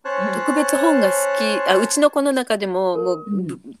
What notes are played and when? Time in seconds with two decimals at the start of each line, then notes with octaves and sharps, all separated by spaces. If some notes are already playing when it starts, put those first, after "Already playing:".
0.05 C#4 C5 C#5 A5 F#6
2.95 A#4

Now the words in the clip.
はい。特別本が好きあうちの子の中でももう、うん。